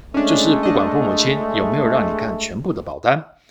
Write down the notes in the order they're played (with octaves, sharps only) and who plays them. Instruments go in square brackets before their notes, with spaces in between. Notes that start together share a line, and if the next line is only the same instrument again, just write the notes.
[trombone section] G#3 A3 [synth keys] C#4 D4
[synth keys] D4 D#5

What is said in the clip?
就是不管父母亲有没有让你看全部的保单，